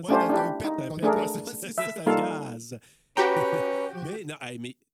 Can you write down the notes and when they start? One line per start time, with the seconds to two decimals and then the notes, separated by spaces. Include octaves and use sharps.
0.08 A3 C#4 D4 F4 G4 C5
0.29 D4 E4 G4
0.64 D#4
1.03 A3 D4 G#4 A#4
1.78 E5
2.06 G3 A#3 D#4 F4 A4 F5
3.17 C#4 F#4 G4 B4 G5 A#5 B5